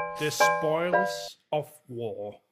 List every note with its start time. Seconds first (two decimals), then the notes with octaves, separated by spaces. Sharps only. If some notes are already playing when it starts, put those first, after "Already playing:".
Already playing: B4 D5 G#5 C6
0.40 B4 D5 G#5 C6
0.93 B4 D5 F5 B5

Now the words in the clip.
The Spoils of War.